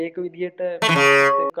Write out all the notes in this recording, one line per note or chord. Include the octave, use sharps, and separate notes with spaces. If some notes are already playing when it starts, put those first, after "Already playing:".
A3
E3
C#3